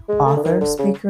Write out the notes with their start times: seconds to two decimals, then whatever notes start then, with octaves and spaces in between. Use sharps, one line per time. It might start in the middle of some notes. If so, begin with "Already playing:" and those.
0.09 G#3
0.26 A3
0.37 D3
0.44 D#3
0.61 D3
0.79 C#3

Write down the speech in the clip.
author, speaker,